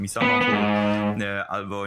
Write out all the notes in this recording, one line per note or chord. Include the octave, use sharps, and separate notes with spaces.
B3
B3
G#2